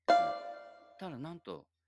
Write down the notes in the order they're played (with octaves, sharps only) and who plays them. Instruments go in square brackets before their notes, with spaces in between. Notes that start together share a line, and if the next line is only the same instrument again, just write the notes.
[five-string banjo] D5 F5